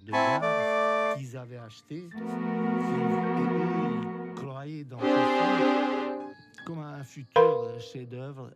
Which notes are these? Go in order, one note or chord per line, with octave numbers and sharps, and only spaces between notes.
C4 E4 G#5 A5 B5 C#6
A3 D5 D6
F3 A3 B3 F#4 A#4
C4 D4 G4 G#4 C5
A#4 B4 F5 B5 C6